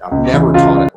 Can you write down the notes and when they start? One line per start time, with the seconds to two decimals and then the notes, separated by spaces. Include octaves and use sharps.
0.12 C#2
0.33 C#3 E3
0.54 C#2 F4